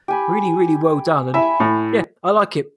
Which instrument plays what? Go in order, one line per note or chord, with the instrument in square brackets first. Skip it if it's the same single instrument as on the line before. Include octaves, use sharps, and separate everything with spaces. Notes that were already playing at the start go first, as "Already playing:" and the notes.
[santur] G4 G#5 B5
[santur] E4 G#5 B5 [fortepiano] E5
[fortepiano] A2